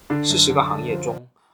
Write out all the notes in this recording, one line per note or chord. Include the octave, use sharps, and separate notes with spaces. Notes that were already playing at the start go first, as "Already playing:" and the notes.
D3 D4
F#2
D3
D3
F3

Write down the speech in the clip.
40个行业中